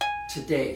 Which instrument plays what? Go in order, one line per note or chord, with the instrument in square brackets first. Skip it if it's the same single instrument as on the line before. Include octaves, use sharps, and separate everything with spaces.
[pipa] G#5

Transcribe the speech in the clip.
today.